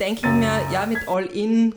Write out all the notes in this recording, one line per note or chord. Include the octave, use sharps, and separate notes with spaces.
C#2 F#2 A6 D#7
G#6 B6